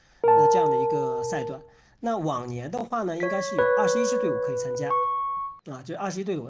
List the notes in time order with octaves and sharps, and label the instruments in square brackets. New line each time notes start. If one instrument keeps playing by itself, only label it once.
[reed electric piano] A#4 A5
[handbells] C#5 B6
[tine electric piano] B4 [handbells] C#5
[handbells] C#6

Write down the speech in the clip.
那这样的一个赛段。那往年的话呢，应该是有二十一支队伍可以参加。啊，就二十一队伍。